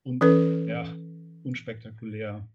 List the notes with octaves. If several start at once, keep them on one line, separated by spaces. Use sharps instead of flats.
E3 C#4 A4 B4